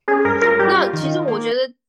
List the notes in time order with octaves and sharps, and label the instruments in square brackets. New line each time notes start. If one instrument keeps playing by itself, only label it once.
[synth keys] C#4 [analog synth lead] G#4
[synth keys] G2 [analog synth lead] A#4
[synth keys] F4 [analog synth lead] A#4
[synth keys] G3 [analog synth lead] G4
[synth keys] F4
D#3
D#3
A#3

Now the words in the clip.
嗯，那其实我觉得。